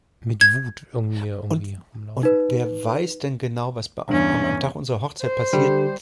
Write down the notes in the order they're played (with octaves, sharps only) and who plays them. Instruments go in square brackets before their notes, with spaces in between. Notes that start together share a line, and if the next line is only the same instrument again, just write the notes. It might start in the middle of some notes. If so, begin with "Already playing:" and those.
[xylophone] G#6
[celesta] D#4 B4
[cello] E2 C#4 [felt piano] G2
[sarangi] C5
[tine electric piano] D3 [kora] G3 [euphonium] G4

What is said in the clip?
mit Wut irgendwie, irgendwie und, rumlaufen. Und wer weiß denn genau, was am, am, Tag unserer Hochzeit passiert